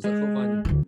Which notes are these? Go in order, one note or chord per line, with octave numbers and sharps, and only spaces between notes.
G#3
D2 E3